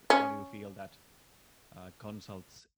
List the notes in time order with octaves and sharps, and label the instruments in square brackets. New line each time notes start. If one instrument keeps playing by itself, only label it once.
[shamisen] C#4